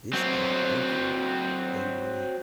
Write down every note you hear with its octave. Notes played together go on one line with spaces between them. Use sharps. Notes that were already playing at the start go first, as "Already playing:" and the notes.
F#3 C4